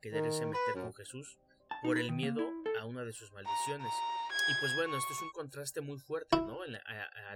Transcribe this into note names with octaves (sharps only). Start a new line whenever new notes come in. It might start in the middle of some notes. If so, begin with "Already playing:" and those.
D#3
B4
F#2
A5
D#4
B4
D#3
A#3
E4
A4
A#5
A#5
G#6
C#6
E4